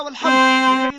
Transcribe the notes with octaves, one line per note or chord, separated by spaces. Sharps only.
C4 C5